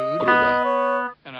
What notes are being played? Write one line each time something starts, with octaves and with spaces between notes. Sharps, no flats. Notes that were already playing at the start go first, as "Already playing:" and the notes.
Already playing: D#5
B3
C#5